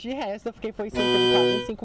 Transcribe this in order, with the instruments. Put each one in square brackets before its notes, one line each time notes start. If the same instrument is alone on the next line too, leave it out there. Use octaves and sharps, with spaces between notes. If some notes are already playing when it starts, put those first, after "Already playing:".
[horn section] B2 [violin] B4 G6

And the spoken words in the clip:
de resto eu fiquei foi cerca de quase uns cinco